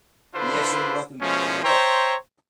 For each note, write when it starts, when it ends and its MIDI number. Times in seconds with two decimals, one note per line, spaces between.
0.34 1.01 50
0.34 1.01 62
0.34 1.01 64
0.34 1.01 65
0.34 1.01 71
0.34 1.01 72
1.21 1.60 47
1.21 1.60 53
1.21 1.60 56
1.21 1.60 57
1.21 1.60 61
1.64 2.15 72
1.64 2.15 73
1.64 2.15 76
1.64 2.15 79
1.64 2.15 82
1.64 2.15 84